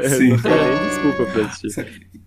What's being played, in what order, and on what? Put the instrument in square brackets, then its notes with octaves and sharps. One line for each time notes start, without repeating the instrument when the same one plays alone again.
[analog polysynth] C2 F#3 [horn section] D4 [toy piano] D#4 B4 D#5 [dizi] C#5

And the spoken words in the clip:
Sim. não tem nem desculpa pra assistir.